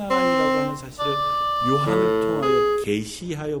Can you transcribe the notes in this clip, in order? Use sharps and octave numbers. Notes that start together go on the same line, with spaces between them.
C4
D5
A2
G#4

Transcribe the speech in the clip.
하나님이라고 하는 사실을 요한을 통하여 계시하여